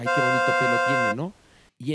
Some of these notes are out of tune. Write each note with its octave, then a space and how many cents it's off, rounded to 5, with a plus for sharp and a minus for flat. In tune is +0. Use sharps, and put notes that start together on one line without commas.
B3 +0 C5 +0 F5 +0